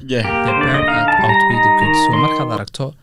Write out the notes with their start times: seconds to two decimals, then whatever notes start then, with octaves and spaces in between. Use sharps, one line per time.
0.24 A#3 G4
0.48 C5
0.56 D3 D5
0.74 D#5
0.88 D#4 F5
1.08 A5
1.19 G3
1.29 A#5
1.50 D#4 A#5
1.82 D#3 A#5
2.13 D#3 C6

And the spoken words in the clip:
yeah The bad out- outweigh the good. So markaad aragto